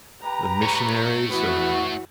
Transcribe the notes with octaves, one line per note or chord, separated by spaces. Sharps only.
G4 B4 A#5
A3 C#5
E3 B3 F#4 B4